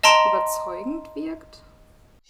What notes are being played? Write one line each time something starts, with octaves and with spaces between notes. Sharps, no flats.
D#5 A5 A#5 C6 D7 E7